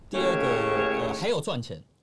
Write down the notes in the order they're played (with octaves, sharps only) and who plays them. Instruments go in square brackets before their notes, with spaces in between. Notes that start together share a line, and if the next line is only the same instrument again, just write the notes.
[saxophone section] D#2 A2 C#3 C#4 C#5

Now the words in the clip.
第二个，呃，还有赚钱。